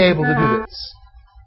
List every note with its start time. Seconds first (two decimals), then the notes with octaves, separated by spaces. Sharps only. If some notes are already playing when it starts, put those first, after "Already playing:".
0.19 B3
0.36 A3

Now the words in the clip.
able to do this.